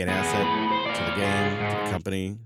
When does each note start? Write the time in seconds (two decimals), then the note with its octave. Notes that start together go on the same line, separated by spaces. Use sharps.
0.08 B3 G#4
0.42 A2 B5
0.71 C5
0.86 D5 F5
1.22 F4 G#4
1.60 G#2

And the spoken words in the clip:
an asset to the game, to the company,